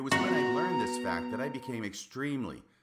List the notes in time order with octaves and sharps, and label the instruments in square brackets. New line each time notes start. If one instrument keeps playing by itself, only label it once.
[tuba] B3 [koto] F#4 [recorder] A#5